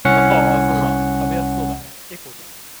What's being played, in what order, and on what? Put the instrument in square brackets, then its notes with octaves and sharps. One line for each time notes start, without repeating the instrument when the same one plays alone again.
[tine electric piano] C2 C#4 F#5